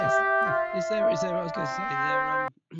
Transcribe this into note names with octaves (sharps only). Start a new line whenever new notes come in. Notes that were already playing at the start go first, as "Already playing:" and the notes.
Already playing: G4 E5
F4
D4
C4
C5